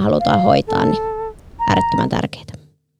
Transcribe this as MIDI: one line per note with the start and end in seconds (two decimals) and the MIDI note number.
0.20 0.58 77
0.67 1.28 69
1.59 2.02 82